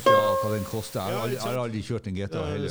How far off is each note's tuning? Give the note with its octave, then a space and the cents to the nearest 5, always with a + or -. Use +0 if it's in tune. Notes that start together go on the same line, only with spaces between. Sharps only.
C5 +45